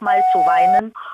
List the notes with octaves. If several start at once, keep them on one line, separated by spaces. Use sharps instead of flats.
F#5